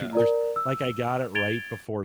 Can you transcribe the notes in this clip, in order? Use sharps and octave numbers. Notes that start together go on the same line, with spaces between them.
A#4 D5 A#5
E6
G#6 A6 D7 F7 G7